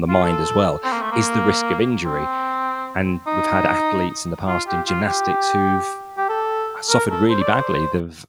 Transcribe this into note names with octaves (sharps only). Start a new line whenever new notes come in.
F4
A4
C4
A#3
A3
A#3
C4
D#4
F4
G4
F4
G4
G4
A4
A#4
A4
C5
D5
C5